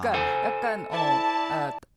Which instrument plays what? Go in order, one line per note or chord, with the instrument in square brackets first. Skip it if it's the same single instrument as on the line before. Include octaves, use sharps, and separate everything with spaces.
[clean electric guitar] A4 C5 G#5
[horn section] E4 D5 [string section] A5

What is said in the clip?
그러니까 약간 어 아,